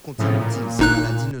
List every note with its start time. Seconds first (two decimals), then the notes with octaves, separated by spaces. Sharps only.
0.18 A2 C#3 F3
0.39 A#2
0.79 G1 D#4 F#6